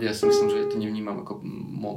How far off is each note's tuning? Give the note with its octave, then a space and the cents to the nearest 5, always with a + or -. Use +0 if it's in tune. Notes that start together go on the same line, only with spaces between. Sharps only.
G#4 -30